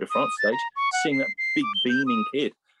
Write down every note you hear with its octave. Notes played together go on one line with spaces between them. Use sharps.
D#6
A6
A#5
C#6
F#5
C7
C7
D6
G7
G6
D#6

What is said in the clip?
de France stage, seeing that big beaming kid,